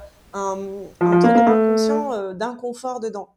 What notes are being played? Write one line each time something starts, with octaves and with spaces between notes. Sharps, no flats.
F3
F3
A#3
A#3
A3